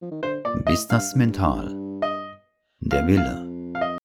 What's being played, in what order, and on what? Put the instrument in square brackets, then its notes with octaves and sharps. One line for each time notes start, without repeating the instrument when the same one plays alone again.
[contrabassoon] F3
D#3
[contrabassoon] D3 [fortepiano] C5
[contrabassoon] A#2 [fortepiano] D5
[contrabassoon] A2 [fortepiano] D#5
[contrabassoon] G2 [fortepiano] F5
[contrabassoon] G2
[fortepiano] D#5
[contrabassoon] F2 [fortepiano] F5
[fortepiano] F5
F5
D#5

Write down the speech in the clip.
bis das Mental, der Wille,